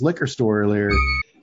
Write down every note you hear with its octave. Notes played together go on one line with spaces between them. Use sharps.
C2 D#6 C#7 D7